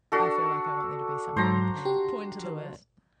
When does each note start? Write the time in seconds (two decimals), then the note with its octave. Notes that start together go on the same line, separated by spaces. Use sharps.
0.12 D4 F#4 A4
1.36 G#2 F#3 C5 A#5
1.85 G4